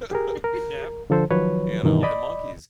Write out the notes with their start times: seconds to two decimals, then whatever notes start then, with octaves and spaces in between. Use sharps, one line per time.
0.11 G4 G#4 A#4
0.44 A#4
1.10 D3 F3 A4 C5
1.31 D#3 F3 F#3 B4 C#5
1.83 G2 B2 D#3 E3
2.03 D5 D#5 B5